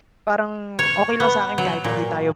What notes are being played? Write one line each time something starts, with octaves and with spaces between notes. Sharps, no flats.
C#5
B3
F#3
A#2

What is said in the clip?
Parang okey lang sa'kin kahit hindi tayo